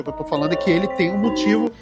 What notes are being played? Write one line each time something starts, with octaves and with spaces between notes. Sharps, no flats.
D#4
F2 C#5 F7
C4 C#5 C#6
B6
C4 D#4 F7